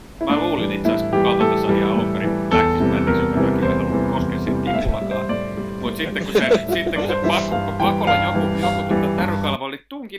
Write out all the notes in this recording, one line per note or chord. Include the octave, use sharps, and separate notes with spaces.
E4
A2 D4
E3 G3
A2 E4
E3 G3 G4
A2 A4
E3 G3
A2
E3 G3
E2 A4
C3 E3 G3
E2 A#4
C3 E3 G3
E2 C5
C3 E3 G3
E2
C3 E3 G3
F5
A2 E5
E5
G3
C5
A2 D5
G3
A2
G3
A2 E5
G3 E5
G2 D5
C5
E3 G3 E5
G2 F5
E3 G3 G5
G2 F5
E3 G3
G2 F5
E3 G3
G2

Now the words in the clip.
mä luulin itse asiassa Kaltantasadia alun perin Blackis Bandiksi, jonka takia ei halunnut koskea siihen tikullakaan. Mutta sitten kun se, sitten, kun se pakko, pakolla joku, joku tota, tärykalvo oli tunki,